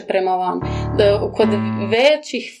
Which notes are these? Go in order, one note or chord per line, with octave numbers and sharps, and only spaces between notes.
D1
A2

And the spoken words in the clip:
prema van. Da, kod većih